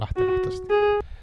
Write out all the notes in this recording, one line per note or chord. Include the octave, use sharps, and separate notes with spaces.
F#4
G#4